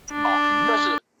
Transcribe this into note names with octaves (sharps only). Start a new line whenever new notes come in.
D4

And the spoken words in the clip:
啊。但是